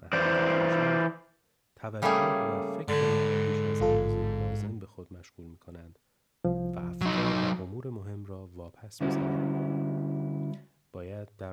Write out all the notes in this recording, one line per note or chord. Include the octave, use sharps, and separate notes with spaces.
E3 C5 D5
C#3 G3 A3 A#3 C#4 G#4
G#2 D3 A5
A1 F4 A4
C2 F3
F#3 D#4
D3 G3 C#4 E4 F#4 C5